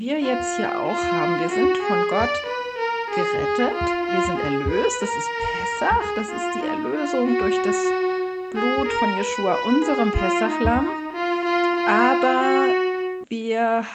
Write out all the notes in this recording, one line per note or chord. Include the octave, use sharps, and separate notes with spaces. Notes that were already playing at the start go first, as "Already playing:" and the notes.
F4
F4
F#4
G#4
D5
B4
A#4
G#4
G#4
F4
F4
G#4
B4
A#4
G#4
F4
D#4
F4
F#4
G#4
A#4
B4
B4
G#4
F4
D#4
F4
F4
F4
F#4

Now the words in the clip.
wir jetzt hier auch haben. Wir sind von Gott gerettet, wir sind erlöst, das ist Pessach, das ist die Erlösung durch das Blut von Jeshua, unserem Pessachlamm. Aber wir